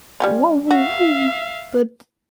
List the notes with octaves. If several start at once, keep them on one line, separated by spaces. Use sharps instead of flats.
G3 C#4 F4
F#4 E5 F5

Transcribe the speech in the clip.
whoa, whoa, whoa. But